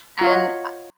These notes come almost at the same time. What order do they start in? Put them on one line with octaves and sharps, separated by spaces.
F4 F5 C#5 D#5 F#5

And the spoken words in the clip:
And